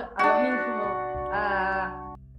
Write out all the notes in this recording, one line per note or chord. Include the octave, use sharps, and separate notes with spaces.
D4 F#4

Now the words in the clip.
a lo, mismo, a,